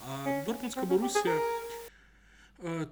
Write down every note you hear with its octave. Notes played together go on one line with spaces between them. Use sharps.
C#4
C4
C#4
G4
G#4
A#4